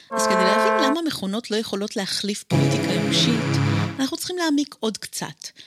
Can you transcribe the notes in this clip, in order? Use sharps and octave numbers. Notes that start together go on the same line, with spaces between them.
A3 C5
G#2 C#3 E3 D7